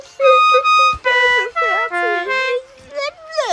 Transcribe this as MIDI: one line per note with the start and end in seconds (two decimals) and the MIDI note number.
0.23 0.58 87
0.64 0.92 87
1.06 1.44 71
1.56 1.85 76
1.92 2.21 65
2.28 2.50 72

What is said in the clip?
für Glücklichkeit des Herzens.